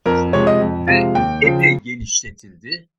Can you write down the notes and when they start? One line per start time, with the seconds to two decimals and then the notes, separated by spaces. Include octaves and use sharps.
0.06 F2 A#4
0.33 C3 F3 G#3 C#5
0.47 D#5
0.61 F2
0.88 C3 F3 G#3 F5
1.15 D#2 G5
1.44 C#3 F3